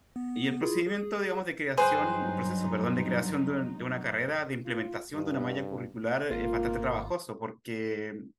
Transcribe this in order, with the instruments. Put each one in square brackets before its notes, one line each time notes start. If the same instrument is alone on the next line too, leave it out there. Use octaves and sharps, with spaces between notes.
[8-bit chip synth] B3
E4 F4 G#4
G#4
[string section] G2 F#3 D#4 [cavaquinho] G#4 B4 G5 [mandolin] C5
[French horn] F4
G2
[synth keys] G#1 F4 [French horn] A#3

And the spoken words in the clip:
Y el procedimiento, digamos, de creación, el proceso, perdón, de creación de, una carrera, de implementación de una malla curricular es bastante trabajoso porque